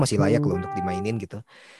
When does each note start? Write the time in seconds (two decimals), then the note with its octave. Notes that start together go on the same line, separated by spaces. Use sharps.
0.18 D3
0.52 G4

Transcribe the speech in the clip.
masih layak loh untuk dimainin gitu.